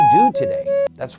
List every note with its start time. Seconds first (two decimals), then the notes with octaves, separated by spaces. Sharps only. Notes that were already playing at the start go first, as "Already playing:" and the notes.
Already playing: G#5
0.34 C#5
0.65 C#5